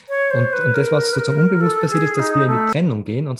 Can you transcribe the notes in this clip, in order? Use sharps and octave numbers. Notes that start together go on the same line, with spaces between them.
C#5
C5
B4
A#4
B4
A#4
A4
G#4
D#4
A3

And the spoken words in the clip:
Und, und das, was sozusagen unbewusst passiert ist, dass wir in die Trennung gehen und